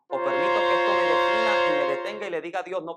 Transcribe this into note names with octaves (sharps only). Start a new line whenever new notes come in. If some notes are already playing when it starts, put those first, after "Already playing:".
F4 C5 C#5 A#5